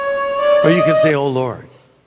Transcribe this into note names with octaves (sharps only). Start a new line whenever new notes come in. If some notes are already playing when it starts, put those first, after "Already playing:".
Already playing: C#5
D5
D#5